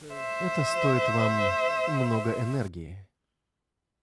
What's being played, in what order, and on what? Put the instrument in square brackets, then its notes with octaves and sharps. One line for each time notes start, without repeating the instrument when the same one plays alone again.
[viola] C5 E5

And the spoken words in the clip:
это стоит вам много энергии.